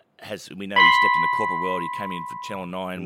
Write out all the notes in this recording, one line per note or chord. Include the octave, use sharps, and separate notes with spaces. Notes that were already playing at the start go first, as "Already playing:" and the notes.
B5 C6 B6